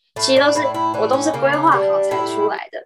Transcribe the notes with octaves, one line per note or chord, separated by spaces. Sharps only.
A2 A3
D4
A2 E4
E4
E3 D4
C#4
C#3 A#3
C#4
G3 D4
A2 E4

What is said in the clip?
其实都是我都是规划好才出来的。